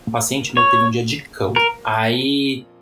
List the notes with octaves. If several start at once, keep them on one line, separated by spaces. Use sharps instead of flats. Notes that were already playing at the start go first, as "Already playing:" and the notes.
C#5
A#4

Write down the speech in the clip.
Um paciente meu teve um dia de cão. Aí,